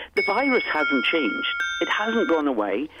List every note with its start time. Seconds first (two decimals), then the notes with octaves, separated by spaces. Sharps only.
0.17 C#7
0.80 F6
1.60 G6